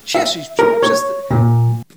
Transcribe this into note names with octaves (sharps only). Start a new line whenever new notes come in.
E5
A#4
C#5
A#2